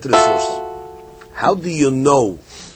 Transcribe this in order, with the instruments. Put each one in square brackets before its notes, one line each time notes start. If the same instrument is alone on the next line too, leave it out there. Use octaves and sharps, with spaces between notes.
[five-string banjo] F4 F#4 A4 E5